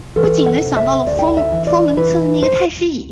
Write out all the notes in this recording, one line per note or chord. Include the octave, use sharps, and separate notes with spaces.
E3 A4
F#5
C3
E5
D2 D5
G5
F#5
E5
E3
D5
E3 B4
C5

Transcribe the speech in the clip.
不仅的想到了封封门侧的那个太师椅。